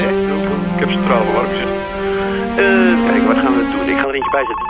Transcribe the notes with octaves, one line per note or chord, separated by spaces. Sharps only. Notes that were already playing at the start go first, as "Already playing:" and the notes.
Already playing: G3
F3
G3
A#3
C4
C#4
C#4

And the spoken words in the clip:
ziens, hè. Ik heb centraal verwarming, zegt hij. Eh, even kijken, wat gaan we doen? Ik ga er eentje bij zetten.